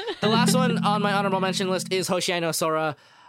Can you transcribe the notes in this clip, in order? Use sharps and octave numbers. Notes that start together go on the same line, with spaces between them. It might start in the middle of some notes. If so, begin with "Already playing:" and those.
C#3 F3 A3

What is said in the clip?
the last one on my honorable mention list is Hoshiai no Sora.